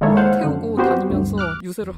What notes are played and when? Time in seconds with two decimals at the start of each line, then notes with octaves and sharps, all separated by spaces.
0.01 D#3 G#3 A#3 E4 A4 C#5
0.17 C5 F5 F#5
0.44 F#2 D3
0.77 B3 C4 F#4 G4 C5
1.10 G1 D2
1.38 D6 F6 F#6